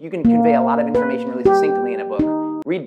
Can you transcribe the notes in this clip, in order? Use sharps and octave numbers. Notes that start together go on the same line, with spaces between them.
A#3
B4
G4
D#4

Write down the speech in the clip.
you can convey a lot of information really succinctly in a book. Read